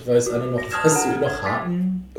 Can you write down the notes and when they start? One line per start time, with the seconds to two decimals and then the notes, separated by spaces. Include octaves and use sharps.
0.26 F#4
0.58 A#6
0.72 A5 D#6 F6 G#6 E7
0.91 D4 A4 F#5
1.27 G#6
1.45 D6 A6 B6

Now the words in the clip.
Weiß einer noch, was wir noch hatten?